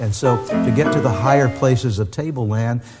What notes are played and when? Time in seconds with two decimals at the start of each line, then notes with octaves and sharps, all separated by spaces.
0.24 G4 A5 E6
0.49 F2 A3 D#5
0.83 G#2 B2 A#3 E5 D6 F#6
1.24 C#4 D#5 F5